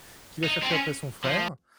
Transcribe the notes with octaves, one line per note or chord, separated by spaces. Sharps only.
D#4
C4
C#4
F3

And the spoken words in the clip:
qui va chercher après son frère,